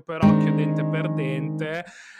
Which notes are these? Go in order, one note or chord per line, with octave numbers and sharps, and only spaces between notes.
D#3 G#3 C4 D4